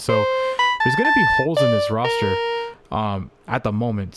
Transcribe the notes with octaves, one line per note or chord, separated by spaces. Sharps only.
C5
B5
A5
A5
D5
A#4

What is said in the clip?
So there's going to be holes in this roster um, at the moment.